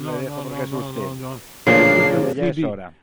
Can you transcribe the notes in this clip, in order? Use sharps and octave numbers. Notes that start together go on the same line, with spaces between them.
A1 A#2 C#3 F3 A#3 D4 C7